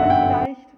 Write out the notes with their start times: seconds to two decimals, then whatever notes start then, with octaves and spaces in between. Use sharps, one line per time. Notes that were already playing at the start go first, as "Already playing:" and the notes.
Already playing: G1 F#2 D3 E5 F#5
0.10 G5